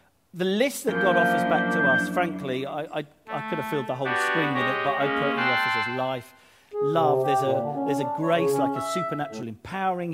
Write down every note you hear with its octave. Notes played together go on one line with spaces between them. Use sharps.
F#2 F3 A#3 D4 E4 G6
A3
B3 D4 F#4 G4
G#3 G4 C#5 A#6
G#3 A#3 C#4
G5 A5 C6 E6 F#6
G#4
C3
G4
A#2
D3
C#4
D4
C#5
C#3
C#4
E5
A2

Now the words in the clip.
the list that God offers back to us, frankly, I, I, I, could have filled the whole screen with it, but I put He offers us life, love. There's a, there's a grace like a supernatural empowering.